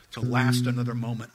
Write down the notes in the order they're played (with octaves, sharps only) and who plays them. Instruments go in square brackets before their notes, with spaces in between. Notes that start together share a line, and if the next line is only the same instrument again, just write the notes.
[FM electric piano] B2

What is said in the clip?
to last another moment.